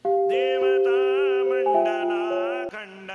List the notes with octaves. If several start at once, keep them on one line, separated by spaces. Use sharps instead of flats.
G4 F5
C5
G4
G4
G4
C5
G#5
F4 E5 G5
F4
C#5